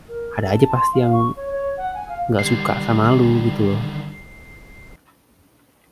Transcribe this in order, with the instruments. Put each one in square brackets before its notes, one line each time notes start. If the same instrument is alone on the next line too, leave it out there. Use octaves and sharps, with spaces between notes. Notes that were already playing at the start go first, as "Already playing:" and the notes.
[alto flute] A#4
A4
A5
C6
F5
C#6
C#5
C#5
F#5
G#5
F5
[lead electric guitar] D3 D#3 [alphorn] G3 [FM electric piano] C7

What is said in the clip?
ada aja pasti yang nggak suka sama lu gitu loh